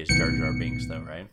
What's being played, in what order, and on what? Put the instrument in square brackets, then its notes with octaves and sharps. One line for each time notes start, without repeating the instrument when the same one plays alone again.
[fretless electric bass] B1 D#3 [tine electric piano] A2 B3 G6 [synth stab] C#7